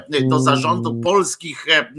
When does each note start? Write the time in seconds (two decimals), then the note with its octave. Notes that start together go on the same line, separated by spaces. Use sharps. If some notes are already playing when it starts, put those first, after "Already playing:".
0.19 C3
0.64 A#2